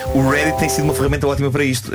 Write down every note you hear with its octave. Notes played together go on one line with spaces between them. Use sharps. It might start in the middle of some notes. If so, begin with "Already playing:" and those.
Already playing: C4 A4
C3 F#4
E4
F#3 F#4
G4
C3 E4